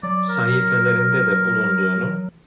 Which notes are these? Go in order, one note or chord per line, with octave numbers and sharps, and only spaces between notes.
F#3 D5
A#4